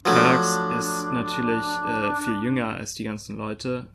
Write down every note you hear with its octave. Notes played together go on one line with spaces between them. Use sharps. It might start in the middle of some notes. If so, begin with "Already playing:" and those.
F3 F#3 A3 D4